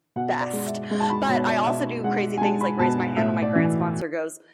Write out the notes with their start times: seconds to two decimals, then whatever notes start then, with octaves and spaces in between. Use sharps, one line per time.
0.16 B2 F#5
0.41 D5
0.53 G#3
0.66 E5
0.91 G#3
1.00 A5
1.10 B5
1.28 B2 C#5
1.47 D5
1.66 B2 E5
2.04 G#3 F#5
2.37 G#5
2.41 G#3 A5
2.61 B5
2.79 B2 A5
3.17 A2 E5
3.42 D5
3.55 E3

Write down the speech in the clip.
best. But I also do crazy things like raise my hand when my grant sponsor goes,